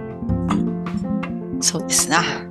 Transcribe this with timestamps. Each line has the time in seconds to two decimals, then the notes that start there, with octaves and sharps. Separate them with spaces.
0.22 A#3
0.50 G#3
0.58 A#3
0.94 G#3
1.01 G3
1.10 G#3
1.30 A#3
1.53 C4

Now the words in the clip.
そうですな。